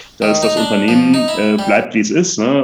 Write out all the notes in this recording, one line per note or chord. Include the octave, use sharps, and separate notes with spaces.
D#3
D#4
D4
F3
D#4
E4
G3